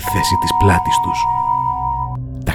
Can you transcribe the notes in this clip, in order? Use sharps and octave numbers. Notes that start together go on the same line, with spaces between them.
F#5 A#5 B5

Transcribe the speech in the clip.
θέση της πλάτης τους. Τα